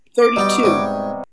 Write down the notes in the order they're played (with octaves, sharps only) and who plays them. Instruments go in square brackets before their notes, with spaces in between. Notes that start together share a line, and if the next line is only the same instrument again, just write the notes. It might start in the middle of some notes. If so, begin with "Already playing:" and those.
[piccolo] D6
[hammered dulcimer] B2 D#4 F#4 [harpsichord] G3 G4 D5
[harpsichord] G#2 C#5 [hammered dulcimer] C3 G3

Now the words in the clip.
32,